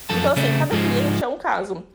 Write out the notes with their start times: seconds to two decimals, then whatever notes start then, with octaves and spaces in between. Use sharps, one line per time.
0.10 F#2 F3 A4 A5
0.37 C#3 A3 C4
0.72 G#2 F3 G#3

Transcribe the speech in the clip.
Então, assim, cada cliente é um caso.